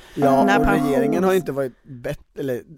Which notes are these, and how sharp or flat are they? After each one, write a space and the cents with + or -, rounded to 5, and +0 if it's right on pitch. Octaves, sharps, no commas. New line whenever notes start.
C4 -25 F5 -15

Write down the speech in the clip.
Ja, när och pensions... regeringen har ju inte varit bättre, eller